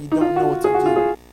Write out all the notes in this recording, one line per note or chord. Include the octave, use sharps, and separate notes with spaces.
D#4
F4
F#4
G#4
F#4
F4
G#4